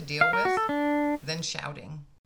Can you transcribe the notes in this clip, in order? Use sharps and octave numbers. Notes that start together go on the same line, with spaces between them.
F5
A#4
F#4
A4
D4